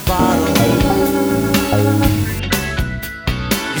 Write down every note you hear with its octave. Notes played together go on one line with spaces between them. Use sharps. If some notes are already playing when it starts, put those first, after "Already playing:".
D#2 A#2 C#4
G2
A#2
G4
G#2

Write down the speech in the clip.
bottle. You